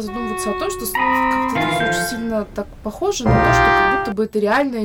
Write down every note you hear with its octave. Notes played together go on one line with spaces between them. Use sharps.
F#4
C4 A#5 B5 D#6
D#3 E3 F4 F5
F3 A4 G6
B1 A2 D#4 F4 G4 C6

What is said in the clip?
задумываться о том, что как-то это все очень сильно так похоже на то, что как будто бы это реальная